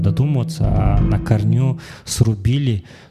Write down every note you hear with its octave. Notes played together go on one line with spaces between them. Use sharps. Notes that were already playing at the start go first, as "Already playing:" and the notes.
Already playing: E3
C#3
B2
C#3
E3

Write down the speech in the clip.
додуматься, а на корню срубили